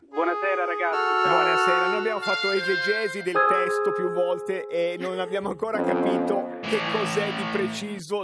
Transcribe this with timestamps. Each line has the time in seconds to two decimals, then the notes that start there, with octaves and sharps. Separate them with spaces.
0.13 G#4
0.92 F#4 A4 E6 F6
2.23 F5
2.57 C5
3.35 G#4 C5 G#5 D#6 E6 G#6
5.74 F2 B3 C#4
6.64 A2 E3